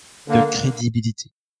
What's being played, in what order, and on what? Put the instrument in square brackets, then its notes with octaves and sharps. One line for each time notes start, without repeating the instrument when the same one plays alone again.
[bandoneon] D3 A#3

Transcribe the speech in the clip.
de crédibilité